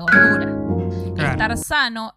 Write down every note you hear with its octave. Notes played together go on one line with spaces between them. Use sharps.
F#6
G#2 D#3 G#3 C#4 F4 F6 G#6
F#2 F3 A#3
F2 D#3 A#3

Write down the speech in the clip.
gordura. Claro. Estar sano